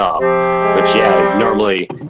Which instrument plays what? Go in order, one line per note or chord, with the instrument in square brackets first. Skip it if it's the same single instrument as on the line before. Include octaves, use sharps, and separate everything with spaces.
[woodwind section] C3 F3 C4 G4
[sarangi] G#3
G3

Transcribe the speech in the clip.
off. Which yeah is normally